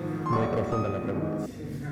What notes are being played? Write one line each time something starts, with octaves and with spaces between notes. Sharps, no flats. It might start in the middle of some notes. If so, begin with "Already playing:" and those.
Already playing: G#1 G#2 F3
C6
B1 A#2 G3 C#6
D#6
G#1 G#2 E3 G#3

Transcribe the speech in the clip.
muy profunda la pregunta.